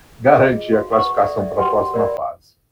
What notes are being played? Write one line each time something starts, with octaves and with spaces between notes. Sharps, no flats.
F4 G#4 D#5
F#4 F5
B4 F#5 C#6
A4 D5 E5
F#4 G4 B4 F#5 G5 C6
A#4 D5 E5 B5